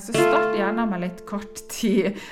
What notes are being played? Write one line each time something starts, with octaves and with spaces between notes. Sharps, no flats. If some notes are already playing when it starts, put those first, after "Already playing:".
A3 F4